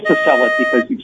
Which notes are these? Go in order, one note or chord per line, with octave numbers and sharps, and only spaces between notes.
D#5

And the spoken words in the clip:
to sell it because you've